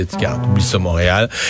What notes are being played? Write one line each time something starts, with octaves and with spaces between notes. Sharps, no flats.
G3
F2
B2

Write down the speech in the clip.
carte, oublie ça Montréal.